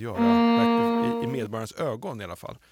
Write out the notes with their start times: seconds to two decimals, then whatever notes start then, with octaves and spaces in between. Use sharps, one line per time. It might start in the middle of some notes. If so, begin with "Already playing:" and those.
0.18 A#3